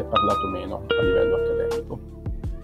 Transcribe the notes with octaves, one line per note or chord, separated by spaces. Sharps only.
D#6
A#4